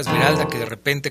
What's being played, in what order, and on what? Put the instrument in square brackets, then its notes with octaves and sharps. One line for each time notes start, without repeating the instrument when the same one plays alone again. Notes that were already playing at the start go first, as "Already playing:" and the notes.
[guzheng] F2 C3 D#3 A3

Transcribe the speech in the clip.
Esmeralda que de repente